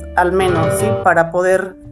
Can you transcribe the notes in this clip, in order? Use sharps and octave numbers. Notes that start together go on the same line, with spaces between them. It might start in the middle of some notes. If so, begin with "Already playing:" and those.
C#3
C3
A#2
C3
A#2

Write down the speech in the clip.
al menos, ¿sí? Para poder